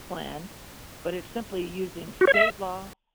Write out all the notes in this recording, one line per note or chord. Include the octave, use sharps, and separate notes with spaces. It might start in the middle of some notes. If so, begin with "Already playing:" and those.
F#4
C#5
E5